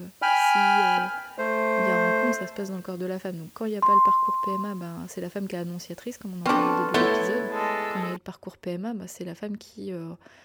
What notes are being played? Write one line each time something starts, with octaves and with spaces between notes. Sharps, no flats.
G5 G#5 B5 F6
A3 C5
C6
B3 C4 D4 A4 C6 C#6 F6
A3 B3 E4 C#5 C6 A6
G#3 A4